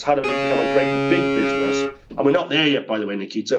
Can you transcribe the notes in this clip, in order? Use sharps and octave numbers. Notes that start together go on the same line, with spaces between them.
G#4 C#5